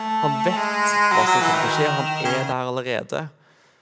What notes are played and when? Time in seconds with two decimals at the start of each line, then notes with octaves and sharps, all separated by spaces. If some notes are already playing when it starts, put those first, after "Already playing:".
Already playing: A3
0.57 G#3
1.13 F#3
1.28 F#3
1.41 E3
1.55 D#3
2.25 C#3